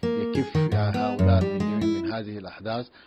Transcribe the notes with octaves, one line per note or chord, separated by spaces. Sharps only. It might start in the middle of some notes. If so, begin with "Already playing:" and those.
A#3
G#4
D#3
G#2
B3
F#2
G3
G#3
E4